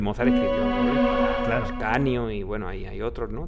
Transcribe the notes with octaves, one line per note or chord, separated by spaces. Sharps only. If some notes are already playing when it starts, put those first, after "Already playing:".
B3 C#5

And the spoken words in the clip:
Mozart escribió roles para Claro. Ascanio y bueno, ahí hay otros, ¿no?